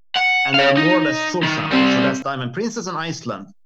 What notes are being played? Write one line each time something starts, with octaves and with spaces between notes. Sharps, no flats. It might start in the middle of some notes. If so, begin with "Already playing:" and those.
F#5
C#5 F5
D#4
D#3
G3 C4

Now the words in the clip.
And they're more or less full samples. So that's Diamond Princess and Iceland